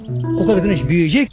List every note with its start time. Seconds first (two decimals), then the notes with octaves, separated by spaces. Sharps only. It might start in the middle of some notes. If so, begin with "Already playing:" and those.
Already playing: A3
0.08 B2
0.24 E4
0.38 E4
0.53 B4
0.70 B2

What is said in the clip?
O kadar güneş büyüyecek